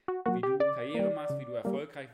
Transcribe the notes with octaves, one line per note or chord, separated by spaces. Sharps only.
F#4
F#3 A#3 F#4
G4
C#3 D5
G3 A#3
C#3
G3 A#3